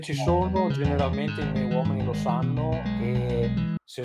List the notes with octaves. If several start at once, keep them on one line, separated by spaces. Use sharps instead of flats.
C#3
E2
E2
G#3
C#3
E2
E2
G#3
G#2
G#1
G#3
E3
G#2
G#1
G#3
E3
B2
B1
B1
G#3
B2
B1
B1
G#3
E3